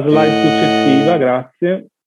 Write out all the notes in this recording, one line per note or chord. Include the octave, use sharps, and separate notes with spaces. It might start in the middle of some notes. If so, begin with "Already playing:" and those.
A2 D#5 F#5